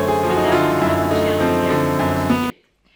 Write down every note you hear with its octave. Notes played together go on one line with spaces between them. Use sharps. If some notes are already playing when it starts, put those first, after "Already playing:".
Already playing: F#2 D3 A3 C5 C#5
G#4
F3
F#4
D#4
E4
D3 F4
F#2 E4
A3 D#4
F3 C4
D3
F#2
B3